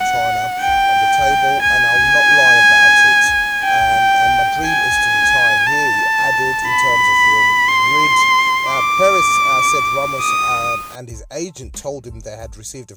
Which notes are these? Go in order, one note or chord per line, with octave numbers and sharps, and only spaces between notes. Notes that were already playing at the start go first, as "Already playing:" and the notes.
Already playing: F#5
G5
G#5
G5
G#5
A5
B5
C6
D6
D#6